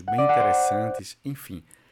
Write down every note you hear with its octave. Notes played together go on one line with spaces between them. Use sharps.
F#5
D5
F#5
C5